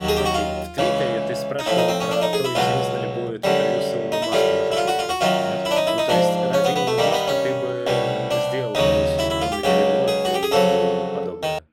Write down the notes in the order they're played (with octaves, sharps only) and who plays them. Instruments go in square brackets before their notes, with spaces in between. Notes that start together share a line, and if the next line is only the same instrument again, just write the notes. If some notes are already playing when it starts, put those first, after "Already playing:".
Already playing: [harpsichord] D#2 D#3 F#3
G#4
G4
F#4
F4
C#2 C#3 E3
D#4
A2 F3 E4
D#4
C4
C#4
D4
D#4
G#4
E4
C#2 B2 F#3 F4
F#2 D3 G3
D#4
E4
F#2 D3 G3 F4
E4
F4
F#4
F4
F#4
F#2 D#3 F#3 F4
E4
D4
D#4
E4
D#4
G#2 F3 D4
C#4
B3
B3
A3
G2 D#3 G3 A#3
B3
C#4
C2 B2 G3
D4
D#2 C#3 F#3 D#4
E4
E4
F4
G4
C#2 C#3 F#3 G4
G#4
F#4
G4
G#4
F2 C#3 F#3 A4
D#3